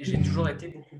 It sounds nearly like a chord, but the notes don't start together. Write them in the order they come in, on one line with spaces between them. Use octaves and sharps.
F#3 D3 F#2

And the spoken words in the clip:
j'ai toujours été beaucoup